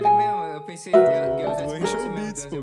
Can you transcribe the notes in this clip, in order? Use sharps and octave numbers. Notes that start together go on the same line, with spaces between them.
G#4 G#5
F#4 A#4 B4 E5
D5 A5
D4 G#4 A#4